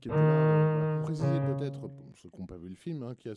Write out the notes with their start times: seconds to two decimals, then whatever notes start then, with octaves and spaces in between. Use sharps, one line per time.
0.10 D#3
1.19 C#3